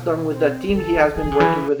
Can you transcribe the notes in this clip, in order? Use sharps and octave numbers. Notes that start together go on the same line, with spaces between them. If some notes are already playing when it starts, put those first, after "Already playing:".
Already playing: B2
C4
E3
D3 A4
E3
F3 G#4
E3
D3
E3